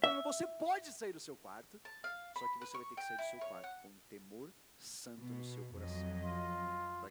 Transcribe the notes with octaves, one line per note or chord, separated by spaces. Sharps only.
E5
A5
F5
B5
B4
C#6
G5
E4
C#5
F#5
B2
F2 F#3 D#5
F4